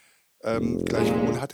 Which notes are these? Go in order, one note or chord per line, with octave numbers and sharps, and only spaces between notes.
F1
A#2 G#3